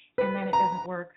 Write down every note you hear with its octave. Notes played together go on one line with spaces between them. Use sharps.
B4
A#5